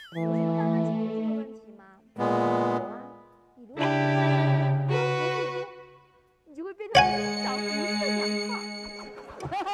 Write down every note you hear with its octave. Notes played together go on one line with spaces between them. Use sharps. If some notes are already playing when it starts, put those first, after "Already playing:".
E3 A3
A#2 G#3 B3
C#3 D4 E4 G4
F#4 B4 C#6
G#3 C#5 F#5 G#5 C#7